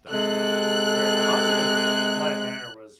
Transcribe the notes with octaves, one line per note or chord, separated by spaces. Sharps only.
C3 G#3 A4 F#6